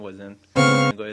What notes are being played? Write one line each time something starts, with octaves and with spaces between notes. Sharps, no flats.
C#3 B3 C4 F5 C#6 F6